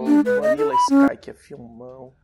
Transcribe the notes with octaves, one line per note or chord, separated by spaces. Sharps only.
D4
B4
D#5
A4
B5
C#4